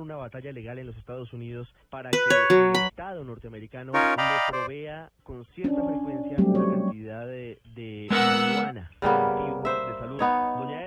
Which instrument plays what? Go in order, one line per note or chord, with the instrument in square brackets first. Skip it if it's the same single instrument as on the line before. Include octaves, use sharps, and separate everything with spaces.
[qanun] B4
C#5
F#3
B5
[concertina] C#4 D#4 F4 A#4 C#5
D5 D#5 F5 G5 A#5 B5
C5 D5
[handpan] C#4 D4
F#3 G3 A3 C4 G4
C#5
[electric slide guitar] G#3 B3 A#4 [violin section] F#5 E6
[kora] C#3 G3 A#3 B3
C5 E5
B3 D#4 C#5